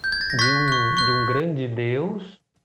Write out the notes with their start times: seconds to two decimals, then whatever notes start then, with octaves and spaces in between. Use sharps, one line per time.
0.04 G6
0.12 G#6
0.21 A6
0.30 A#6
0.39 C#6 F#6 A6 B6
0.68 C#6 F#6
0.97 C#6 F#6